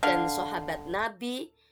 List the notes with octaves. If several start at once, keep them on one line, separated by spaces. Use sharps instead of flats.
D3 F5